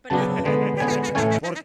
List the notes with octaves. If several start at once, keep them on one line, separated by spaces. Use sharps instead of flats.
C#3 F#3 B3 D4 A5
D3 G#3 B3
D3 G#3 B3 G#5
A2 E3 A3 C#4 G#5